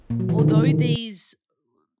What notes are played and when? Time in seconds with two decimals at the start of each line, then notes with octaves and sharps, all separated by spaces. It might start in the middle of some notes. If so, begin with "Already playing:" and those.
0.10 A#2
0.20 F#3
0.29 E3
0.39 D3
0.48 D#3